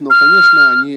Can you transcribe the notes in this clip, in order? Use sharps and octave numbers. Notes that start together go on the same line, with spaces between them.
F6